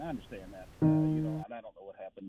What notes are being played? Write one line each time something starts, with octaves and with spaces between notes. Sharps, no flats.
D#3